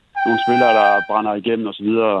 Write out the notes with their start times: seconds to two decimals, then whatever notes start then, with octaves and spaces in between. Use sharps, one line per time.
0.17 G5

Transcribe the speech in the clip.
nogle spillere, der brænder igennem osv.,